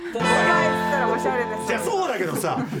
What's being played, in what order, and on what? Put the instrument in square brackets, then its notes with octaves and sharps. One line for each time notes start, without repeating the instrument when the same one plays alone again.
[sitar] F2 A3 B4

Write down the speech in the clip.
ポポパイの。パイっつったらおしゃれですじゃあそうだけどさ